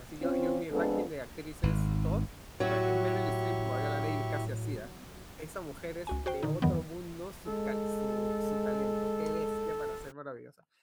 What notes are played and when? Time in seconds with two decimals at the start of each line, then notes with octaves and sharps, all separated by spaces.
0.21 C4 C#4 F4
0.71 F2 G#3 B3 D4 A4
1.63 G#1
2.60 A2 F#3 E4 F#4 G4 C#6
6.07 C#2 F#4 G#5
6.26 F#4 C5 G5
6.43 A#2 D3 D#3 D#4
6.62 E2 G2 D#3 E3 F#3 B3
7.47 G#3 A4